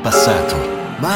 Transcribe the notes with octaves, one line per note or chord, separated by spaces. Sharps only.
G4 G#4 C#5 F5 E6 F6